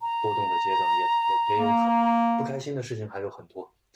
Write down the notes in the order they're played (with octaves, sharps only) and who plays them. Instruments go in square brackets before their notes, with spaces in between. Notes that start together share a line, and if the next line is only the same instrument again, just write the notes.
[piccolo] A#5
[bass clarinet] A#3